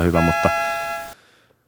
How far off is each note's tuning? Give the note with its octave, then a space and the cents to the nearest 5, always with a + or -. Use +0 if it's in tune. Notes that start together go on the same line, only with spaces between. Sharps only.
E5 +45 G#5 +0